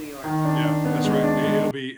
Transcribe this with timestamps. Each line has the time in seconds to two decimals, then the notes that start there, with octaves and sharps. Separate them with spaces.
0.24 D#3
0.45 D4
0.64 D4
0.85 B3
1.04 G#3
1.24 D4
1.44 G#3